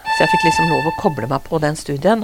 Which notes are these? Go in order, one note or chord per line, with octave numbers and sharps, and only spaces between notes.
A5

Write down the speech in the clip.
Så jeg fikk liksom lov å koble meg på den studien.